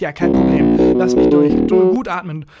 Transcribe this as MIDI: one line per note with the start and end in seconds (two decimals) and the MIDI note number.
0.22 0.32 37
0.33 0.55 36
0.59 0.73 34
0.78 0.94 35
0.94 1.14 47
1.16 1.30 35
1.31 1.46 50
1.49 1.66 27
1.71 1.91 54